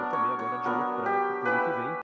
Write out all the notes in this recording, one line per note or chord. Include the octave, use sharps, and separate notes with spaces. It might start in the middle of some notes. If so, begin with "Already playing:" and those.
Already playing: F#3 B3 D4 A#4
C#5
C#5
F#3 B3 D4 A#4
G4
A#3 C#4 E4 B4